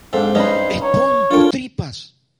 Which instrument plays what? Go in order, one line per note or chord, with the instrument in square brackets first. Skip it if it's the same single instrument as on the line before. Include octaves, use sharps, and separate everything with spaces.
[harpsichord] G#2 C4 [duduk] D4 [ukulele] A4 F5
[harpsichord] G2 C#4 D#4 [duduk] C5 [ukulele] D#5 B5
[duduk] C#5 [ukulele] A#5
[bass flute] D4 [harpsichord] F4 G5 [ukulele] A4 A#4 D5